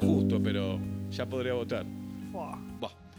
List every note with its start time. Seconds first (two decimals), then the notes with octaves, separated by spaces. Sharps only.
0.02 G2 G3 B3 D4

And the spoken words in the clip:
podría. justo, pero ya podría votar. Buah. Buah.